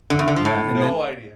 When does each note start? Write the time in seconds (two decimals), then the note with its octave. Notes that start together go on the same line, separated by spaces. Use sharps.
0.10 D3
0.19 E2
0.28 D3
0.36 F3
0.45 A2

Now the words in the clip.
Yeah, and No then, idea.